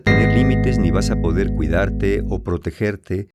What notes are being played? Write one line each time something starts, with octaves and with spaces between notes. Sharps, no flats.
G#1 G#3 B3 A#6 C7